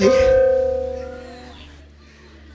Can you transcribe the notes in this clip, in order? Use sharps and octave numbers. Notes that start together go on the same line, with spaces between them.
B3 C5